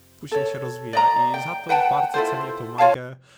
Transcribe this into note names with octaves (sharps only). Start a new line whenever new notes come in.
A4 C#5
D5 D#5 A#5
G5
B4 F#5 G5 A5
E4 F4 A4 C5
F4 C#5 F5 A5